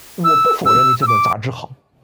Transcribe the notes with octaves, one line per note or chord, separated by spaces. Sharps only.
E6
E6
E6
D6